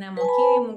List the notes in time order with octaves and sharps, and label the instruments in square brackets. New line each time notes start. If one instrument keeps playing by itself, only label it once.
[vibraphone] B4
G#5
A5
B5